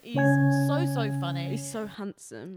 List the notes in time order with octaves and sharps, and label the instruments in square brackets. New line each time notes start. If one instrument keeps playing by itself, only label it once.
[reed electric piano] C#3 C#4 C#5 G#5 G#6